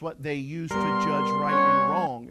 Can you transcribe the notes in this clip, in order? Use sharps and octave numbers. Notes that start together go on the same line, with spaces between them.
G3 B3 A#4 C6
C#4 C#5 F#5